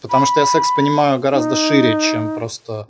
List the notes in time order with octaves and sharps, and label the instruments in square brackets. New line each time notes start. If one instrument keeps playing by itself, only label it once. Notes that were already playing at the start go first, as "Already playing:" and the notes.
[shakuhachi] B5
D#4